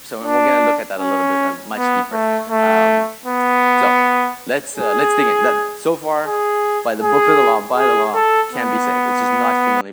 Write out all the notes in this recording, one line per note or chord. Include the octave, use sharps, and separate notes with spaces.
D4
C#4
B3
A3
A3
B3
G#4
G#4
G#4
G#4
A4
B3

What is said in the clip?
so we're going to look at that a little bit, uh, much deeper. Um, so let's uh, let's dig in. That so far, by the book of the law, by the law, can be saved. It's just not humanly